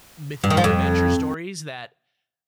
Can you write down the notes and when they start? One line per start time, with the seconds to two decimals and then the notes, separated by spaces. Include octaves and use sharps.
0.44 G2
0.50 D#3
0.57 F3
0.64 F2